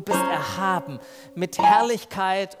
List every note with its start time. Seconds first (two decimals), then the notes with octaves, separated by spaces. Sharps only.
0.11 C#4 G#4 C5 A#5
1.59 G#5 A#5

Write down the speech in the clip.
bist erhaben. Mit Herrlichkeit